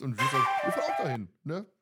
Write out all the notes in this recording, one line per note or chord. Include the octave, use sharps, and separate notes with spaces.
C6
D6
G5
D5
E5
G5